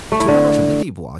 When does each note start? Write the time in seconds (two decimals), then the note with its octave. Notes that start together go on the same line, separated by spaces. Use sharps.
0.12 A3
0.20 E4
0.28 D3